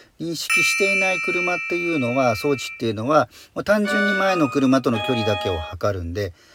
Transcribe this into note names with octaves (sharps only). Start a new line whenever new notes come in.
E6 A#6 D7 E7
D5 F#5
D#6
D#5 G#5